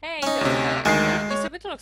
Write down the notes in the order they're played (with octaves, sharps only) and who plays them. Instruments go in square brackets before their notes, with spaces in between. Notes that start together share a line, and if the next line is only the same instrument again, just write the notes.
[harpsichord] C#4 D#4
[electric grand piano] D2 C3
[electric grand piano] D2 D#3 C7 [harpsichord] G#3
[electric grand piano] C#5